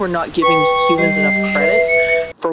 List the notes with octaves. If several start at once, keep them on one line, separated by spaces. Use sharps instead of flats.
B4 G5 C#6
G3 G4 D#5 C7
B4 E5
C#7